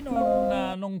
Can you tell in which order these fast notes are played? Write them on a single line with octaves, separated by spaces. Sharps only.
C4 F5 C5 D#5